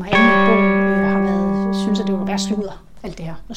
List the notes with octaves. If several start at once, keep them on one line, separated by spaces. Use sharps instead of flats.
G3 C#5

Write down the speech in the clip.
har anmeldt bogen, har været, synes, at det var værd sludder, alt det her med